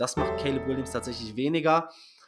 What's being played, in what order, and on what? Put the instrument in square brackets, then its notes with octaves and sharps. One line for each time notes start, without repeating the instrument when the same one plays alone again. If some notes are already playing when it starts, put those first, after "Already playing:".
[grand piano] E1 [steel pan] F#3 G4 C5 [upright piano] A4 E5